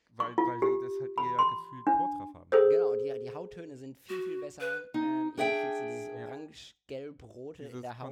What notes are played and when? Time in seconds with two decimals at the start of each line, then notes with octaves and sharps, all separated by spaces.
0.20 C#6
0.38 F4
0.62 G4
1.18 B5
1.39 C6
1.87 D4
2.52 G#4 A4 C5
4.09 F#4
4.61 B4
4.94 D#4
5.37 D4 G#4 E5 G5